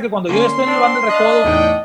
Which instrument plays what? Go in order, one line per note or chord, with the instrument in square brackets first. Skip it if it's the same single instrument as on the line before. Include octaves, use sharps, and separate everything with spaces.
[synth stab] D3 A#3 C#4 [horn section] C6
[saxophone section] C4 D4
[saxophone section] D4 D5 D#5 [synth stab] F5 F#6
[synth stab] E2 A2 D#4 [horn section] F#5 G5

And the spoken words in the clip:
Que cuando yo estoy en el band del recodo,